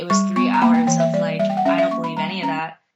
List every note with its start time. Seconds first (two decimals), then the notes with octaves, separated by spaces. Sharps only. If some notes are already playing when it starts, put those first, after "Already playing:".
0.10 G3 C#6
0.36 B3 C#6
0.54 A#5
0.62 A#3 B5
0.74 G5
0.87 E3 G5
1.00 E5
1.13 G3 D5
1.39 G3 E5
1.50 G5
1.57 F#5
1.65 C#4 E5
1.78 E5
1.91 A#3 C#6
2.04 B5
2.17 G3 A#5
2.43 C#4 A#5